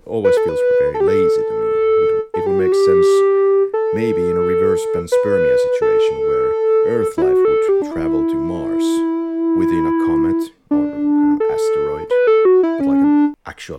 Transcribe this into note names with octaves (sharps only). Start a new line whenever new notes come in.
B4
A4
B4
A4
G4
A4
A4
G4
F#4
G4
A4
B4
A4
E4
F#4
A4
G4
D4
E4
D4
A4
B4
A4
F#4
E4
C#4
D4